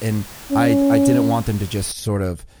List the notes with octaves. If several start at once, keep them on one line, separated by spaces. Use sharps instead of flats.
C#4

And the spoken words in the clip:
And I, I didn't want them to just sort of